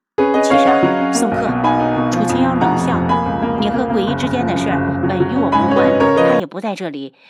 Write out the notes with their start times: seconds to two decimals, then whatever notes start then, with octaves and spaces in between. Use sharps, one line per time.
0.18 C#4 G#4 B4
0.34 C#4 B4 D#5
0.50 C#4 C#5 F5
0.67 C#4 D#5 F#5
0.83 F#3
0.99 C#4
1.15 A#3
1.32 B1
1.47 B2
1.63 D#4 G#5 B5
1.80 D#4
1.97 B2
2.12 F3
2.29 F2
2.45 F3
2.61 F1 F#5 A#5
2.77 F2
2.93 F2
3.09 A#3 G#5 B5
3.26 C#2
3.42 A#3
3.59 A#3
3.74 A#3
3.90 A#3
4.07 F#1
4.23 F#1
4.39 F3
4.55 F#2
4.71 F#1
4.88 F#1
5.03 F#3
5.20 F#3
5.36 C#4
5.52 G#2 G#5 B5
5.68 C#4 C#5
5.76 B4 D#5
5.84 C#4
6.00 C#3 A#4 C#5
6.16 F3 B4 D#5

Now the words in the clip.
七杀送客。楚清瑶冷笑：“你和鬼医之间的事本与我无关，他也不在这里。